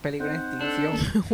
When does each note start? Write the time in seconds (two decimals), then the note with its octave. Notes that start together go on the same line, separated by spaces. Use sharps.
0.20 C4 D#4 C5 F#5
0.61 D4 A4